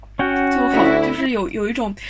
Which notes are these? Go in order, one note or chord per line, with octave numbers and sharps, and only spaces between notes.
C#4 F#4 F#5 G5
D2 E4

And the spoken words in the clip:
就好，就是有有一种